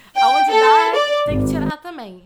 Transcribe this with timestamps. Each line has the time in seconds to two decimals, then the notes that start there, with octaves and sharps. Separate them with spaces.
0.16 G5
0.50 A4
0.95 D5
1.28 G#1